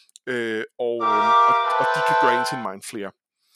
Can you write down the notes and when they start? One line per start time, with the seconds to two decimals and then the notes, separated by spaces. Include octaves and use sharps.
1.02 G4 A#4 E5 F5 D6
1.64 A4 B4 C5 E5 G5 A5